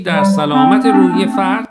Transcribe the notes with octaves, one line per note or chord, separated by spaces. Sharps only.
F3
G3
C4
C4
D4
A3
C4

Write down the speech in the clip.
در سلامت روحی فرد